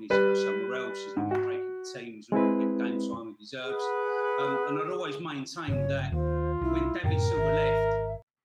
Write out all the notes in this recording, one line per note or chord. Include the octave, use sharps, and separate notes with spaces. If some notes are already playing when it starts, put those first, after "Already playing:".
G3 B4
G#2
F#4
G#3 C4 E4 B4
G#4 B4 F#5
G1 C#3 C#5
D#2 F4 C5
C2 E4
F#2 A2 C3 A#4 G5
G#1 E5